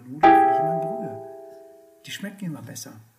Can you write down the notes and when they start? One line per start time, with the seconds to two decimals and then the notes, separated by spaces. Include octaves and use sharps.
0.23 E4 G4 G#4 E5